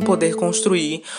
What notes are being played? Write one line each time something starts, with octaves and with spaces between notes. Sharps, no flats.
A3